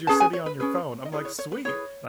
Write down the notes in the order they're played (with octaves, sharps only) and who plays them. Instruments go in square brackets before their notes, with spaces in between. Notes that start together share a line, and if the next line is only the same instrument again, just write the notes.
[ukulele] C#4 G#4 B4 A5
G#5
C#5
B4
C#4 G#4 B4
D#5
E4 G#4 B4 C#5
C#5
C#5
B4
E4 G#4 B4 C#5